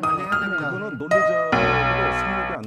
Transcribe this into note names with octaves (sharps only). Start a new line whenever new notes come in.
D#6
F6
D#5
B1